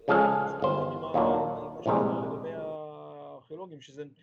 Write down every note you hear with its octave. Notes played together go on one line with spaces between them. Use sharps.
C#3 F3 G#3 A4 F5 G#5
G1 C5
D#2 A#2 F#3 A#3 D4
A#1 A2 C3 G3 G#3